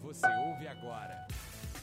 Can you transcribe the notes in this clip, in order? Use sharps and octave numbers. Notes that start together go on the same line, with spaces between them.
F#5